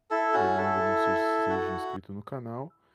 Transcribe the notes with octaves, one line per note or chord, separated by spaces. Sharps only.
E4 A4
C#4 F#4
E4 A4
F#4